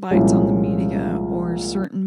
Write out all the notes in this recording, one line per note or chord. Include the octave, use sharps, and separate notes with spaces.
C2 A#2 F3 G#3 C#4